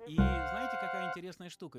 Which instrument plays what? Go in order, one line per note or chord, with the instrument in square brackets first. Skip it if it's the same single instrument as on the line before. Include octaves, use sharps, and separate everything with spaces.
[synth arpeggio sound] C2 [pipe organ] C5 F5 F#5